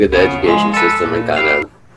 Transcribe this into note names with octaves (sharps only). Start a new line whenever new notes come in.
C#3 B3
F3 F#3 G#3
A4 B4
A#2
G3 F5